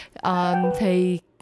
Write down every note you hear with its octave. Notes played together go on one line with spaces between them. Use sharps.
A5
A5
F#5
G5
B4